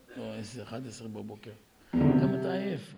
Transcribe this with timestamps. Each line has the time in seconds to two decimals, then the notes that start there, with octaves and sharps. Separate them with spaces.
1.93 E2
2.01 D3
2.08 C3